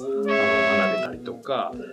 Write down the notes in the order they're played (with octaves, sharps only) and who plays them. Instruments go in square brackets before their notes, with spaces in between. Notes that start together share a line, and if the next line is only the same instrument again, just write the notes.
[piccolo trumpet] C#5 [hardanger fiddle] E5